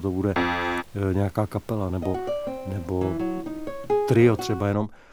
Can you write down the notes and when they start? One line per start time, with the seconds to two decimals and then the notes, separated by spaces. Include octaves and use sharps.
0.36 F2
2.02 D#5
2.14 F#4
2.27 D5
2.47 C4
3.01 E3
3.19 F#3
3.46 D#4
3.67 C#5
3.90 G#4
4.19 F2
4.39 F#4